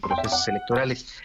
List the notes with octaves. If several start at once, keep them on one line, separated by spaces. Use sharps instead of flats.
C6
G5
E5
D6
F#5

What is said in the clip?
procesos electorales,